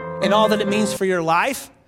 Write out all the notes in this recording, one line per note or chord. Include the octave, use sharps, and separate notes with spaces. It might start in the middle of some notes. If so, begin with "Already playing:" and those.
Already playing: F2 E3 A4 C5
G#3 D5
C5
C3 C5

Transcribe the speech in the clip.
and all that it means for your life.